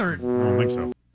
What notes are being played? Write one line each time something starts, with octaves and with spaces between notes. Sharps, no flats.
B2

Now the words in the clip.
Or I don't think so.